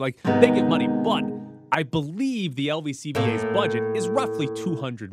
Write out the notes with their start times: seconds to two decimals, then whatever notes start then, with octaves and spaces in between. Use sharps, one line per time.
0.24 G#2 C3 D#3 G#3 B3 D#4
3.15 A2 A3 A#3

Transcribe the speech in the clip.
Like they give money, but I believe the LVCVA's budget is roughly two hundred